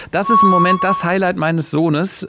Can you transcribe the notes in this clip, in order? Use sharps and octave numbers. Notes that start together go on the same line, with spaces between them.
C#6